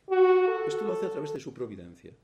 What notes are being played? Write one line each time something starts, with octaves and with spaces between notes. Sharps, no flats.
F#4
A4